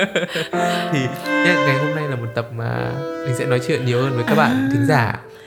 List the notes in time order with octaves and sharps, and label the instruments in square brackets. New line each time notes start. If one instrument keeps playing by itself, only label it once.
[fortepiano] F3 A3
[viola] D4 C5
[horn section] E4 [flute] B4
[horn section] D#4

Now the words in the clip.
Thì nhá, ngày hôm nay là một tập mà mình sẽ nói chuyện nhiều hơn với các à, bạn thính giả.